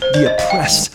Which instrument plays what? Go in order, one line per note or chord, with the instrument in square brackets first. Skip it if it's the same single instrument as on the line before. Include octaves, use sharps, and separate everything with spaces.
[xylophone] C5
D5
D#5
F5
[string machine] G2 D#3 G#3 D#4 [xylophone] G5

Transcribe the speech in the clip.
the oppressed